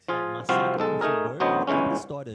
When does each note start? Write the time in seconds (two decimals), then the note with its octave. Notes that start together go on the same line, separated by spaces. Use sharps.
0.08 F3 F4 G#4
0.49 C2 C3 F3 C4 F#4 F5
0.78 B1 G#3 A4
1.01 A3 D#4 G#4 A#4
1.40 A1 D2 F#3 B3 C5 D#5
1.67 G1 C#2 E3 G#3 C#4